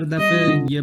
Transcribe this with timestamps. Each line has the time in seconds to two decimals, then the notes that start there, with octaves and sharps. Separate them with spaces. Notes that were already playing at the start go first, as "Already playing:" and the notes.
0.18 G3 D#5
0.33 F4
0.47 D3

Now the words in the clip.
دفعه یه